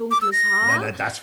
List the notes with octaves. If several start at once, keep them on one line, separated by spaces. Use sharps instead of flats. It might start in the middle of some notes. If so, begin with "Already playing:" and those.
D6
E6
A#6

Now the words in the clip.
dunkles Ja, Haar. na, das